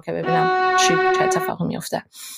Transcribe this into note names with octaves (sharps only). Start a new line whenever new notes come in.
F#4